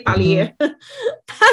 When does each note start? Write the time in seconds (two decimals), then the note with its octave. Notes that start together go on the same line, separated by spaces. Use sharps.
0.08 A2
0.16 G2
0.25 E3